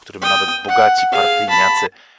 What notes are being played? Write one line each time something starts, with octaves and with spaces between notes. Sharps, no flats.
G5 D#6
F#5
G#4 F5
A5 B5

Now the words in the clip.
którym nawet bogaci partyjniacy